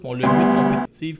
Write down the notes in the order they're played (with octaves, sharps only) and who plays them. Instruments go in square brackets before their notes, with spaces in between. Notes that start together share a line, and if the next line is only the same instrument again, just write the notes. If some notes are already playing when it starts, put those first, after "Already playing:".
[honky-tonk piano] D2 C6 [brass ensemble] G3 [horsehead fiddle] B3